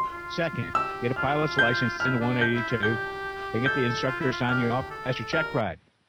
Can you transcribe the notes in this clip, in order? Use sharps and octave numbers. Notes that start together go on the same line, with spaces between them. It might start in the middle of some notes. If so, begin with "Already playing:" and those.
Already playing: C6
F4
G4 E6
F4 F6
G6
E4 F6
D4
G6
E4
F4
G4 G6
A4 G6
F4
E4
F4
F4
G4 F6
A4
A#4 F6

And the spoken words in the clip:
Second, get a pilot's license in the 182 and get the instructor to sign you off as your check ride.